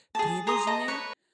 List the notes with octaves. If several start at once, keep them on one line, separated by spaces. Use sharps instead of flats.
G#4 A5
G#4 A#5 C6 D#6
D#5 A5 A#5
B4 C#5